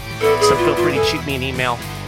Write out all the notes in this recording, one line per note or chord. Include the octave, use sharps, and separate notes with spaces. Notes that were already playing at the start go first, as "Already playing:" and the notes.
B3 E4 A4 B4 D5
G#4
F4
F4
G#4 A4 B4 E5 G#5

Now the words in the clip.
So feel free to shoot me an email.